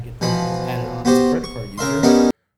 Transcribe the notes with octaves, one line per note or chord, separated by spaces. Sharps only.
B2 E3 F3 B5
B3 F#4 G4 C5
C#6
C#3 A#4 E5 C6
G3 B3 C#4 D#4 E4 A#4